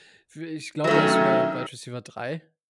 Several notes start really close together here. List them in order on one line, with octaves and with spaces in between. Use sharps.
F#3 A3 D#3 C#4